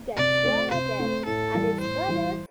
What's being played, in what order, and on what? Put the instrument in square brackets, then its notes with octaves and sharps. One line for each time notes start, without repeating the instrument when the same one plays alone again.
[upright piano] C3 [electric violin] D5
[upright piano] A3 C4
[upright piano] C3 [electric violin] C5
[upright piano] A3 C4
[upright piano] A2 [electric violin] A4
[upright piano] E3 G3 E4
[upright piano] A2 [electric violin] C5
[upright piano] E3 G3 E4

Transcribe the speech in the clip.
get strong again, and its feathers